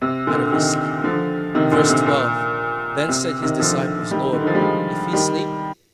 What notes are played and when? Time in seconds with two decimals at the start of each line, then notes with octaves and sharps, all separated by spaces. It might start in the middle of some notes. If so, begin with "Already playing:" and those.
0.01 C3
0.27 A#2 D3
0.52 C3 D#3
1.04 D3 F3
1.55 C3 D#3
1.71 A#2 D3
1.89 C3
2.06 A#2
3.09 C3
3.42 C3 D#3
3.59 D3 F3
4.11 D#3 G3
4.33 D3
4.40 D#3
4.47 F3
4.55 G3
4.61 F3 G#3
5.13 D#3 G3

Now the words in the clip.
out of his sleep. In verse 12, then said his disciples, Lord, if he sleep,